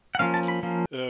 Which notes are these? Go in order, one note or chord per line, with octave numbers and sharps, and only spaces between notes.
F#5
F3 A#3 C#4 F5
A5
B5
F3 A#3 C#4